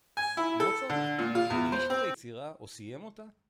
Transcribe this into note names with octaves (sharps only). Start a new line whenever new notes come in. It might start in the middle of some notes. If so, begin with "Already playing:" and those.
G#5
E4
A4
D3
A#2
F4
E2
C5
C4